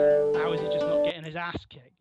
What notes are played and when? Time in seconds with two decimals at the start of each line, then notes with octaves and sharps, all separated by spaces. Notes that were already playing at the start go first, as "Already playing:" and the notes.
Already playing: D3 G3
0.10 D4
0.34 B3
0.58 G3
0.81 D4